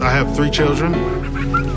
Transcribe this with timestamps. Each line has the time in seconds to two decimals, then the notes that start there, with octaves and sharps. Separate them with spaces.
0.16 A3 C#4
0.58 C3 F3 D#4 F4
0.93 A3 C#4 F#4